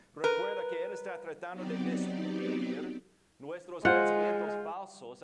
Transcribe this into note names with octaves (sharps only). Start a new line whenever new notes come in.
A#4 B4
F#3 B3 C4 D#4 G4 D5
G#3 F4 C5 F#5